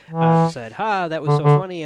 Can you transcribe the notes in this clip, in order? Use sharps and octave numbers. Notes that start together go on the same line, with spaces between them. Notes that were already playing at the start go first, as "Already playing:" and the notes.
E3
D3
D3